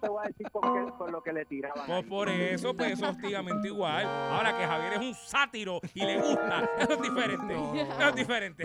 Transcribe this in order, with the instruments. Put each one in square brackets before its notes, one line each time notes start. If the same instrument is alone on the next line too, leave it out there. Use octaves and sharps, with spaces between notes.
[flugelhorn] B3 [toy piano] C6
[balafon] F3 A#3 E4
B3
G#3
[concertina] A#3 A#4 G5
[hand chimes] E4 G4 D5 E5 G5
A#4 D#5 F5 B5
G#5 F6 A6
A#4 E5 A#5
B3 C4 D6 D#6
G#5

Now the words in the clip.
te voy a decir por, qué- por lo que le tiraban. Pues ahí. por eso, pues eso es hostigamiento igual. No. Ahora que Javier es un sátiro y le gusta, eso es diferente. No, Eso es diferente.